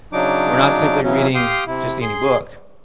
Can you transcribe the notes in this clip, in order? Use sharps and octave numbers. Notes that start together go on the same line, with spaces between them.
C#3 F#3 D4 D#4 D6
C#3 E3 F#3 C#4
G4 F5 G5 C6 D#6
C3 E4
G#4 C6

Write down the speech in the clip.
we're not simply reading just any book.